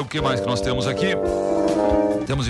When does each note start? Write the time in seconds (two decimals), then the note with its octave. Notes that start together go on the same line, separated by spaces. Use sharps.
0.18 G2 A#4
0.97 A4
1.23 F4
1.49 E4
1.56 D#4
1.64 E4
1.75 G#2 D#4
1.84 D4
1.93 D#4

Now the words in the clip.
o que mais que nós temos aqui? Temos